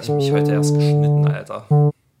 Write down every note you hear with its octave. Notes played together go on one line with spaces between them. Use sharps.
D3
C#3
D3
D3